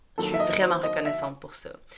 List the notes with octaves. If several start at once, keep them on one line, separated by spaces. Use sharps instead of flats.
D#2 D#3 F#3 A4
E5
D#5
C5
D#5
E5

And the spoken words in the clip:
je suis vraiment reconnaissante pour ça.